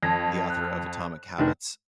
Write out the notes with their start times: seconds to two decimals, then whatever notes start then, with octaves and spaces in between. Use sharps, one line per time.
0.03 F2 A5 G#6 A#6
0.50 F#6
1.39 F1 D#3